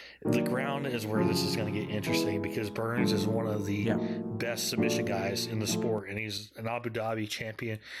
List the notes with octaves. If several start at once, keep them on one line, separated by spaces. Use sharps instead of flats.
D#3 F#3 A#3 D4
F#2 C#3 F3
E3 G#3 B3 E4
G2 D3 F3 A3
A2 F3 A#3 D#4 F#4
A#2 F3 A3 D4 F#4
A2 F3 A3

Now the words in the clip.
The ground is where this is going to get interesting because Burns is one of the Yeah. best submission guys in the sport, and he's an Abu Dhabi champion,